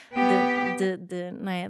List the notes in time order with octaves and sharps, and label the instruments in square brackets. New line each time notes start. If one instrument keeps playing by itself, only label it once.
[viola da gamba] B3 [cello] G4 G5